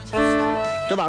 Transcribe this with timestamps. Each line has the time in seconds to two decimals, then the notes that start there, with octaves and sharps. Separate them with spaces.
0.13 A3 D4
0.57 E5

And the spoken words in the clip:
对吧？